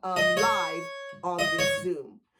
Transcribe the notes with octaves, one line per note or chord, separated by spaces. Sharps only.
D#5
C#5
D#5
C#5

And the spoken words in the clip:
um, live on this Zoom.